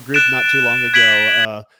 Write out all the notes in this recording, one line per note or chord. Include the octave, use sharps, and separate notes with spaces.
F#6 A6 D7 E7
G#6 B6 D7 F#7